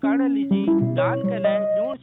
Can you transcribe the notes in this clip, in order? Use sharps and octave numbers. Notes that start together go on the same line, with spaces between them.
C#4
G3
E4
B2
C#5
G3
D#5